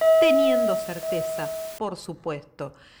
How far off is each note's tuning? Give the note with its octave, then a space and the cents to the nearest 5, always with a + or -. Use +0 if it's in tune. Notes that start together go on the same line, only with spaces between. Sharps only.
E5 -40
E5 -40